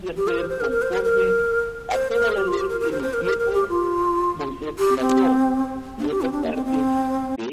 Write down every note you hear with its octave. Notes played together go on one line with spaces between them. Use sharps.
G4
A#4
C5
C5
A#4
A#4
C5
A#4
A#4
C5
A#4
G4
F4
G4
A#4
A#4
C5
C5
A#4
A#4
A#4
G4
F4
G4
C4
D4
G4
C4
D4
A#3
C4
C4